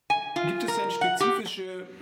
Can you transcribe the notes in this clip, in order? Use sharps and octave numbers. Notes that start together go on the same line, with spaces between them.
G#5
F4
A#4
F#5
G4